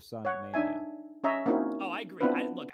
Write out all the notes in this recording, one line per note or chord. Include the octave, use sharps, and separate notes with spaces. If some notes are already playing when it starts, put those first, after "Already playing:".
C#5 F#5
D4 D#4 E5 G#5
C#4 C#5 D#5 E5 A#5
A#3 C4 C#4 D#4 E4 F#4
B3 C4 D4 E4 F4 B4